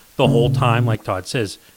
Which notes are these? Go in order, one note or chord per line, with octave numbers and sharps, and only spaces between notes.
A#2 C#3